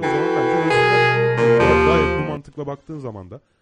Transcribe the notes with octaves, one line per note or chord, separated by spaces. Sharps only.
E3 F#4 A4 G5
B2 G#4 A#4
A#2
D#2 F3 G4